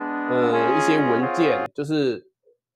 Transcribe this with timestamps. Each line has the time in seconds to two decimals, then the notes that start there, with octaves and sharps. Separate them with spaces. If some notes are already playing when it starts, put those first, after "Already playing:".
Already playing: G#3 B3 D4
0.52 G#3 C#4 F4 G#4
1.20 C4 F4 G#4 C#5 F#5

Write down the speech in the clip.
呃一些文件，就是